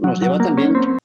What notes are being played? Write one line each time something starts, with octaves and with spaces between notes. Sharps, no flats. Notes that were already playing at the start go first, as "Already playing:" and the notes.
F#3
F#3
A#3
C#4
C4